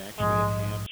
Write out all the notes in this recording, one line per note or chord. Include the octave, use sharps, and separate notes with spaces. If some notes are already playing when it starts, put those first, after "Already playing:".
A#1 G#2 F3 G#3